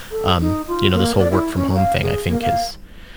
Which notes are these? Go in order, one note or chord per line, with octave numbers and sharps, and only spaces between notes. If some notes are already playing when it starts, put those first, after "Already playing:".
A4
D#4
F4
A#3
D5
E4
C#4
F5
G#4
A#3
F5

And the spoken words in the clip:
Um, you know, this whole work from home thing, I think, is